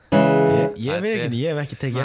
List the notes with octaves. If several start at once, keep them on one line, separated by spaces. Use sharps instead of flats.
C#3 E3 G#3 C#4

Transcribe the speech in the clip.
Ég, nei, ég, Þetta veit ekki, ég hef ekki tekið Nei.